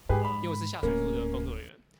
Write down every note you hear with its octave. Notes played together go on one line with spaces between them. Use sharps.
G#2 G4 G#4 B4
B5
D1 A#3 C#4